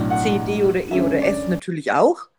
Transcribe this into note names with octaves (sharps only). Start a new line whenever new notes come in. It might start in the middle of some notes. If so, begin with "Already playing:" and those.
Already playing: B1 A2 F#3 A3 D4
F#5
F#2 D3 G#3 C#4 E5
D5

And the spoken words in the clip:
C, D oder E oder F natürlich auch.